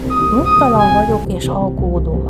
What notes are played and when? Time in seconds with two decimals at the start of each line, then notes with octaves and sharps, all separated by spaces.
0.11 D#6
0.46 D#6
0.80 G#5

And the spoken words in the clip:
Nyugtalan vagyok és aggódom.